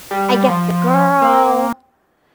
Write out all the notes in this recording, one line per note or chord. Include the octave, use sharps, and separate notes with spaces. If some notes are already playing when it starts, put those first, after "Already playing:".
G3
G3
F3
A#3